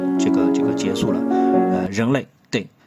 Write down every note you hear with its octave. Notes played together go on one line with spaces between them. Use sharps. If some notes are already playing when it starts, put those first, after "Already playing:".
Already playing: F#3 C#4
E4
G#4
A#2
A#3
C#4
F#4
F#3